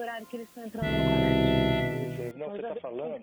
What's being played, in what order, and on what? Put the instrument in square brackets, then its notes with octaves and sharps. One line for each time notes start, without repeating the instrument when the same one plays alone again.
[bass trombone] C2 [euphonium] B2 [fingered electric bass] D#3 [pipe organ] D4 E5